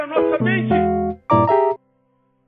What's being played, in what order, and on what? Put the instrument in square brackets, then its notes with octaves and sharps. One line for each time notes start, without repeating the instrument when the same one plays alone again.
[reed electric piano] E4 G#4 B4
B2 A3
E2 G#3 F#4 F5
G2 A#2 E4 D5 A#5 D6
G4 G#4 E5 A#5